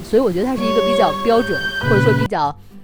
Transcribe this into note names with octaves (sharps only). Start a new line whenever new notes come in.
G3 C#5
G6
A#2 C#3 B4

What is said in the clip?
所以我觉得它是一个比较标准，或者说比较。